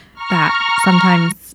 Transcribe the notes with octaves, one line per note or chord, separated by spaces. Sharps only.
A#5 C#6 F6